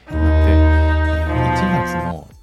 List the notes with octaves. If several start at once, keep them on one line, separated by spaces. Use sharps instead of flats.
D#2 D#4
B2 F3